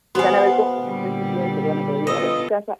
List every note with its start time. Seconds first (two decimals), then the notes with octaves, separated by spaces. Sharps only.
0.15 B3 F#4 C5 F5 G#5
0.80 A#2 D3 G3
2.07 B3 F4 A4 B4 D#5 D#6 E6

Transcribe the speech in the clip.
y van a ver cómo es este ciclo y se lo van a poder llevar a su casa.